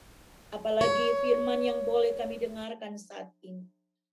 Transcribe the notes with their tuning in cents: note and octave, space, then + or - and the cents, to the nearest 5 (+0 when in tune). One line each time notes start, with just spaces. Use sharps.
C#5 +15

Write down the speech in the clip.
Apalagi firman yang boleh kami dengarkan saat ini.